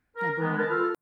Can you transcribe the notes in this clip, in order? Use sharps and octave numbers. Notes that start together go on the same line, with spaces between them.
A#4
E3 G#3 B3
A#4 B4 A5
F4 A4 F6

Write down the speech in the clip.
Nebo,